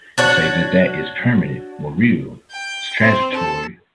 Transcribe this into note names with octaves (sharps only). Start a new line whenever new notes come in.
D4 F#4 C#5
G5
C4
A4